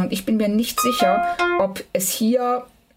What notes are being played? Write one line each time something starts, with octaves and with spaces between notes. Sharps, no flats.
D#6
F4
F4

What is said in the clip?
Und ich bin mir nicht sicher, ob es hier